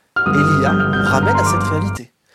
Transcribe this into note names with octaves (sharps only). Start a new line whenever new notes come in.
F6
G1 G2 D3 G3 D#6
G1 G2 D3 G3 G6
F6
G6
G1 G2 D3 G3 F6
A#5
C6
G1 G2 D3 G3 D6